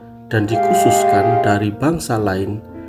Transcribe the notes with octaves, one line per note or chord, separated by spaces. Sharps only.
G#3 G4 F5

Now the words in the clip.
dan dikhususkan dari bangsa lain